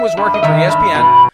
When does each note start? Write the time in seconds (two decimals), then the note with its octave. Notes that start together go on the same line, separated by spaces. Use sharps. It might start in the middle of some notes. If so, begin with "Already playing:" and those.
Already playing: E5
0.17 G2
0.34 D#5
0.43 D#3 E5
0.69 G2
0.95 B2